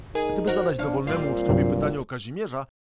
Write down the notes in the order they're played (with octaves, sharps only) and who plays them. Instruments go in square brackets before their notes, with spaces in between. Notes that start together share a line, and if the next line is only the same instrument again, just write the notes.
[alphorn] D#4 [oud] G#4 [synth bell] A#4 G#5
[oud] F#4 A#4 [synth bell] C5
[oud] F3 C#5 F5 [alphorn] D4
[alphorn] A#2 [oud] G3 C4 F4
[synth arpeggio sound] C2 G2 F#3